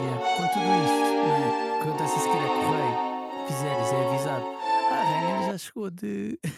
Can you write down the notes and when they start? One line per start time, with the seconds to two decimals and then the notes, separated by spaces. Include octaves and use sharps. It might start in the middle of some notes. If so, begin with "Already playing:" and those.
Already playing: A#3 C#4 F#4 A4
0.22 F#5
0.55 A#3 D4 G4 G#5
1.23 A5
1.92 C4 D#4 F#4 A4 A#5
3.29 C#4 F#4 A4 A#5
3.62 B5
3.96 A#5
4.64 C4 E4 A4 A5
4.98 A#5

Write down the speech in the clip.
Yeah. Com tudo isto, não é? O que acontece a seguir é que o rei Viserys é avisado. Ah, Rainer já chegou de